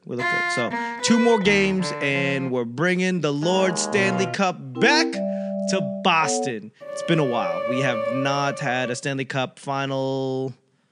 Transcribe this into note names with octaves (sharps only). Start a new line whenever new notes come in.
F4
A#3
B4
D#2
D3
F3
D#2 G#3
B2 F4
C4 E4 A#4 G5
G3 D5 E5
B3 A4 C#5 F#5
C#5 D5